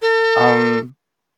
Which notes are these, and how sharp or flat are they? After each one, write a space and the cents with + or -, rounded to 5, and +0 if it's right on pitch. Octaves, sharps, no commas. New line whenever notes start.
A4 +45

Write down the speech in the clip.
ähm,